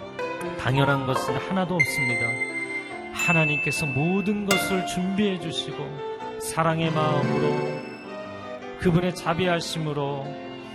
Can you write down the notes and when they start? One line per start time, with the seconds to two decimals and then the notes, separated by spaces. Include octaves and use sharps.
0.19 B4
0.41 F3
0.77 A#5
0.90 D#6
1.16 C5
1.28 A4
1.80 C7
3.19 E7
4.51 F5
6.82 C3 F3 C5 B5 G6
7.21 B2 A3 F#4 C5 C#7 E7
7.59 E7
8.08 D#5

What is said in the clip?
당연한 것은 하나도 없습니다. 하나님께서 모든 것을 준비해 주시고, 사랑의 마음으로, 그분의 자비하심으로,